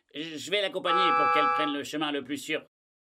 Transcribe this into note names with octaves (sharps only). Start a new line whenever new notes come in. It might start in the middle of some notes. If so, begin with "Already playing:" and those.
B4 G#5 D6 E6